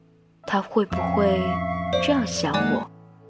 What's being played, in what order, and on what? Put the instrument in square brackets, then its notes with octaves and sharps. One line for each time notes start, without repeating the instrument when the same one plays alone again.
[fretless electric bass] F2 [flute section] E5 F5 C#6
[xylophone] C5 [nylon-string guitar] D5
[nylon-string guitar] G#3 A#3 [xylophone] D5 G#5 D6 [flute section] F#5 F#6